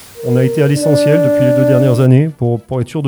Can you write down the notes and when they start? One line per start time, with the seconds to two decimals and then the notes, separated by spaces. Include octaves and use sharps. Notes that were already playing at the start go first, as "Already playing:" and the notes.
0.16 A#4
0.74 D4